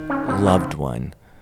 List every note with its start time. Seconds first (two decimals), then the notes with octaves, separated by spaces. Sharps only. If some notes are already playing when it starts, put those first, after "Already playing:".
Already playing: D#3
0.10 C#4
0.28 C#3 C4
0.37 D#3
0.46 C#3 C4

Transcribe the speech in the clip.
loved one